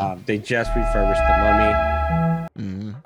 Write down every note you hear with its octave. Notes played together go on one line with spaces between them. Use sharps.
D#1 E5 G#5
B1
D2
E3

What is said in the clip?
Uh, they just refurbished the Mummy, Mhm.